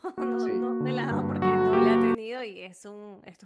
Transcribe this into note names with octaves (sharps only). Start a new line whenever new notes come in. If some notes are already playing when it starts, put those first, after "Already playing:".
A#3 F#4
A#3
D3
G2
F#3 F#4
A#3 G4